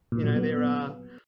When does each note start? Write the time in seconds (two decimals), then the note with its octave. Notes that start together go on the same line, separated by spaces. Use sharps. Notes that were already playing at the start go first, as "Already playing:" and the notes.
0.12 A#2
0.24 F#3
0.35 B3